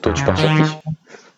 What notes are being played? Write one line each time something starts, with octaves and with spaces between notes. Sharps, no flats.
E2
C#3
F#2
D#3